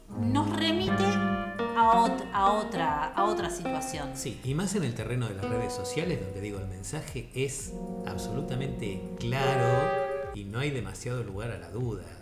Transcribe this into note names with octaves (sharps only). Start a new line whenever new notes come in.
G#2
G3 F4 D5
A#3
F#3
C4
A#3
C4
F4
C4
B3
F3 F#3 A#3
G4 G#4 C#5